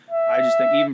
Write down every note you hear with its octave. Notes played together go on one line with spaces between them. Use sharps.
E5